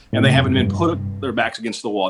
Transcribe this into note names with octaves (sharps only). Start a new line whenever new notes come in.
A2
C3
F2
G2
G2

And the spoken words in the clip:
and they haven't been put their backs against the wall.